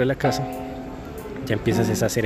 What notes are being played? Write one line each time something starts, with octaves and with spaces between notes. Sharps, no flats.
C4 G#4 E5 F#5
F#3 A#3